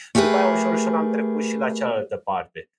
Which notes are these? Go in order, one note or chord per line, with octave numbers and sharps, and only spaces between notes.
A3 G4 G#4 A#4 B4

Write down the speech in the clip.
După aia, ușor, ușor am trecut și la cealaltă parte.